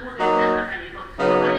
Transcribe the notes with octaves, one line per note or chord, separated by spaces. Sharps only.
F#3 A#3 D#4 F#4
C#3 F#3 B3 D#4